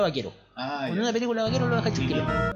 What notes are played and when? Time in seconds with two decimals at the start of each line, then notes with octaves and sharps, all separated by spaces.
1.46 E1 B2 F#3
1.72 F3
1.91 D2 A2 C3
2.12 G2 D#4
2.27 A#1 A4 A#4 E5 A#5 F6